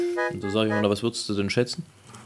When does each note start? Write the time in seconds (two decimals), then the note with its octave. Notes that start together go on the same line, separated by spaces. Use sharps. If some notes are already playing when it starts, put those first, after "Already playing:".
Already playing: F4
0.17 B4 D#5 G#5
0.43 G#4
0.69 B4 D#5 G#5